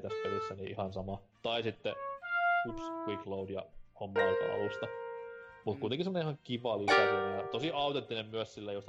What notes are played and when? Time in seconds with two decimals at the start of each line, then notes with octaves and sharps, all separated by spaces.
0.10 A4
1.91 C#5
2.24 F5
2.69 E4
4.16 A#4 C5 A#6
6.88 G4 A#4 D5 F#5 G5